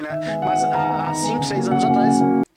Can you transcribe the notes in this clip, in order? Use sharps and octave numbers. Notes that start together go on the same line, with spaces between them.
D#3 E5
G#3 B3
D#3 F#5
G#3 B3
D#3 A#5
G#3 B3
D#3 A#5
G#3 B3
C#3
F#3 A#3 C#4
C#3 F#5
F#3 A#3 C#4
C#3
F#3 A#3 C#4